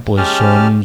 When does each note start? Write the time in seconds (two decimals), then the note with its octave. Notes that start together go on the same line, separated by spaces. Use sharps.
0.17 G#3 C#4 G4 A5 F6